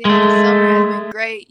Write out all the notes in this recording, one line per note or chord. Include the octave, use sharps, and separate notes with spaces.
G#3 A3